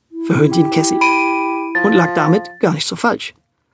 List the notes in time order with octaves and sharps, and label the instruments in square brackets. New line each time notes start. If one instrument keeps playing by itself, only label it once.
[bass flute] E4
[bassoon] G4
[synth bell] B5 D7 D#7
[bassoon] F3 [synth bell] A6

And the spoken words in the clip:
verhöhnte ihn Cassie. Und lag damit gar nicht so falsch.